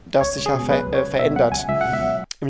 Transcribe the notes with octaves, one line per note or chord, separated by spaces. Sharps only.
C#2 C#5
C#2
G#4
B2
F#3 B4
C#2
C#5
C#2
B2 E5
F#3 F#5
C#2 G#5
C#2 E5
B2 F#5
E5
F#3